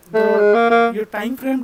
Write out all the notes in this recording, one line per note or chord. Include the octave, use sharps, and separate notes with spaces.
A3
G#3
A#3
A#3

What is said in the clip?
the uh, your time frame